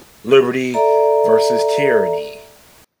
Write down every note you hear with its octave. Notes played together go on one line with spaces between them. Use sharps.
A4 D5 E5 A#5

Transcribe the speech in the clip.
liberty versus tyranny,